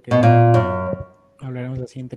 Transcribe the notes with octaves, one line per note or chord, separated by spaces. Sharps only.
B2
A#2
F#2